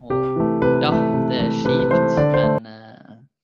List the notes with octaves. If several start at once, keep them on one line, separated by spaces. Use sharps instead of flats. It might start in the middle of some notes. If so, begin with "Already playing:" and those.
C3 G4
E3 A3
C3 B4
E3 A3
C3
E3 A3
C3 B4
B4
E3 A3 C5
D3 D5
C5
A3